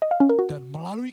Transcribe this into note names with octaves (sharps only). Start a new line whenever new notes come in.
D#5
F5
C#4
A#4
F#4